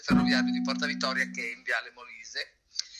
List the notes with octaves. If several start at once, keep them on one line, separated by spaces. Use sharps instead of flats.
F#3 B3